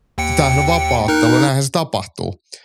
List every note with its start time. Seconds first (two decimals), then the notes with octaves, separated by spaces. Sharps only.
0.18 D#2 G5 C#7
1.08 D#4 A#4 F#6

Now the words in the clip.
Tämähän on vapaaottelu, näinhän se tapahtuu.